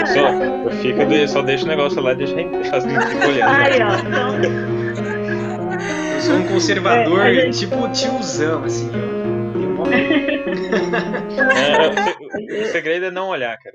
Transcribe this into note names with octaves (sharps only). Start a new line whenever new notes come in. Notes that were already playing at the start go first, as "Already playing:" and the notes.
Already playing: G#3
F#4
C4
G#3
C4
F#4
F#3
F#3
C#4
F#4
A#3
C#4
A#2
A#2
G#3
A#2
A#2
G#3
A#2
F3
D#4
A#2
A#2
A#2
A#2
A#2
C4
C4
A#2
A#2
G#3
A#2
F#3
C#4
C#4
F#3
F3
G#3
C4
G#3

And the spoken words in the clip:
Eu, só, eu fico de, só deixo o negócio lá e deixo render, não fico olhando. Aí, ó, então. Eu sou um conservador, é, gente... tipo tiozão, assim, eu tenho um medo. É, o segredo é não olhar, cara.